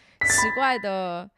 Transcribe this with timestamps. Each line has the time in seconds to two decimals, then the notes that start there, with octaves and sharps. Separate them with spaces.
0.21 B6
0.30 A6
0.38 B5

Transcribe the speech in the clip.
奇怪的。